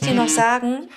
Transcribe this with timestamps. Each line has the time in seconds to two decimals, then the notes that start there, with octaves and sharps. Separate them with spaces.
0.03 C#3
0.11 G3
0.19 D#3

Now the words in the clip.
dir noch sagen.